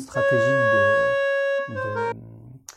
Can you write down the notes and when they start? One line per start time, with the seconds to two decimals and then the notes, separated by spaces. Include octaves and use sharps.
0.15 C#5
1.75 C5
1.95 A#4